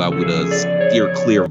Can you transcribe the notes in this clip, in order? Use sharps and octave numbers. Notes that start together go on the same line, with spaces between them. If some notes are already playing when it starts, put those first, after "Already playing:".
Already playing: E2 C#3 F3
A4
G#4
D5
C#5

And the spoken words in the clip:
I would uh, steer clear of